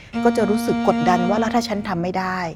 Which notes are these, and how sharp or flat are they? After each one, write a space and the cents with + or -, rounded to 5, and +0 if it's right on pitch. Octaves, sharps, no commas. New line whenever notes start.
A#3 +5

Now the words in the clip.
ก็จะรู้สึกกดดันว่าแล้วถ้าฉันทำไม่ได้